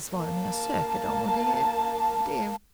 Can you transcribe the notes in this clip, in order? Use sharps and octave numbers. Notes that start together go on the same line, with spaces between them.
A#3 A5